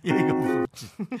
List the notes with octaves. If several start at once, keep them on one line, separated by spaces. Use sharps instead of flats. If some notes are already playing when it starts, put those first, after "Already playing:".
C4 D#4 F#4
C4 F4 G#4